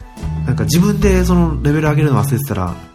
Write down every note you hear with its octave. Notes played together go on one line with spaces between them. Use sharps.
D#2 D#3
B1 B2
C#3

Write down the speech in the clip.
なんか自分でそのレベル上げるの忘れてたら